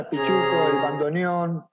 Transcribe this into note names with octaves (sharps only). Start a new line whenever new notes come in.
C3 C#4 G#4 A#5